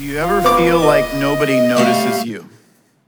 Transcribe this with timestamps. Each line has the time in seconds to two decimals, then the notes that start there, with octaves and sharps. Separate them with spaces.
0.22 F4
0.44 B3 D6
0.82 D#5
1.76 G3 A3 F5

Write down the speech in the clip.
Do you ever feel like nobody notices you?